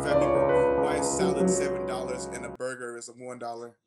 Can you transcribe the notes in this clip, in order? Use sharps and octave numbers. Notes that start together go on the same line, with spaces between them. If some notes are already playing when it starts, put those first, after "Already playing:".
Already playing: C#2
C#2 D5
C#5
C#2
B4
C#2
C#2
C#2
F#3
F#3